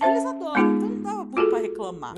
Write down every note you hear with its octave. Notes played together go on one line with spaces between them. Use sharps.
C#4 C5 E5 A5
G#3 B3 D#4 F4 G#4
F4 F#4 G#4 A4